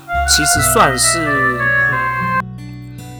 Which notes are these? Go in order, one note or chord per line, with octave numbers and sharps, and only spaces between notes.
F5
F#5
F5
E5
D#5
E5
D5
C#5
C5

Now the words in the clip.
其实算是嗯，